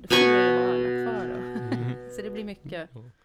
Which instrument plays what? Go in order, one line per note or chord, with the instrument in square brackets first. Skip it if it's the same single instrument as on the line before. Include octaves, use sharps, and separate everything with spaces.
[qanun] B2 G#5 B5 C#6